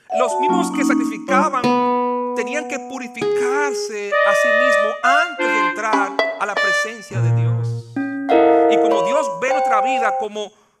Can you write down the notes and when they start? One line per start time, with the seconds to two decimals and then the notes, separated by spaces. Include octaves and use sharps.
0.10 D5 E5 F#5
0.28 F#4 A5
0.49 F#3 A#3 C#4 D#4 F4
0.71 A#3 C#4 D#4
1.28 G3 D4 F4 C#5 C6
1.64 B3
3.21 G#4
4.12 D5 D#5
5.03 F5
5.39 D4 F4 C5
5.93 C#4 G4 B5
6.19 E5
6.57 D5 D#5
7.12 A#2
7.96 C#4
8.29 E4 A4 A#4 D#5 F5 F#5
8.91 C#5 B5
9.48 C5 G5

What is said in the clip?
Los mismos que sacrificaban tenían que purificarse a sí mismos antes de entrar a la presencia de Dios. Y como Dios ve nuestra vida como